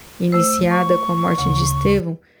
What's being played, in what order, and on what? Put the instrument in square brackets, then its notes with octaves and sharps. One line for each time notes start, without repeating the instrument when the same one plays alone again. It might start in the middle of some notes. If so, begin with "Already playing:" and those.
[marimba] A3 C5 [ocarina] E6
[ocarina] C#6
[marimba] D2 C#3